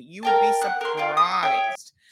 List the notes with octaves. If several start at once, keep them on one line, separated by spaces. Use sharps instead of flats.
A#4 G5 A5
F#5 F#6
A#4 C6
F4 F5 G5
D#6
C#5 E5 G5